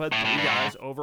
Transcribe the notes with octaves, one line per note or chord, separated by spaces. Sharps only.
A2
A2
G2
A2
G#2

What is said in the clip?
had three guys over